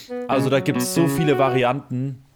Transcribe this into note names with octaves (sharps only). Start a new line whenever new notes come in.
B3
C#3 G#3
F#3
B2
C#3
F#4
F#4
F#4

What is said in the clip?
Also da gibt es so viele Varianten.